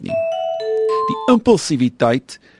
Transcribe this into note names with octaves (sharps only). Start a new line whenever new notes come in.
E5
F#5
A4
C6
A5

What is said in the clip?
nie. Die impulsiwiteit